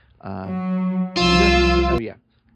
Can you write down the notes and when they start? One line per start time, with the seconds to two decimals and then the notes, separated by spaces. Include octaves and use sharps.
0.46 F#3
1.17 C2 F3 F4 E6